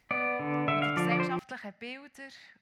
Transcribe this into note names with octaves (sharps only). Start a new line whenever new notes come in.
B3 D5
D3
D3 E5
F5
F3 D5
D5
C5